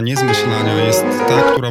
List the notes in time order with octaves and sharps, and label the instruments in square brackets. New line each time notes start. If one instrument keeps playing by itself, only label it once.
[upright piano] G4
[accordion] G#2 [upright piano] G#4
[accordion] B3
D#3
F#3
G#2
B3
[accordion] A#2 [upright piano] A#4
[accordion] C#4 [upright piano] B4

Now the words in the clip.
niezmyślania, jest ta, która